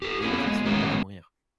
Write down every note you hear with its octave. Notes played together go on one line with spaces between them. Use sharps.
G4 A4
A#3 B3 C#4 G#4
G#3
A2 D#3 B3 C#4 D#4 G4